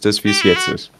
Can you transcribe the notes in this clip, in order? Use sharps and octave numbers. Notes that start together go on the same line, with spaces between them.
G4
E4
F#4